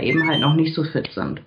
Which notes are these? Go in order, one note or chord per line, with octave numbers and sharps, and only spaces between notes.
C7
A6
C#7
G7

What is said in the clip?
eben halt noch nicht so fit sind.